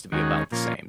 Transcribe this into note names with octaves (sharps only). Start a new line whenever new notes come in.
D#2 D#3 G#3 C#4 F#4
A#2 F3 A#3 C#4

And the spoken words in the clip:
to be about the same.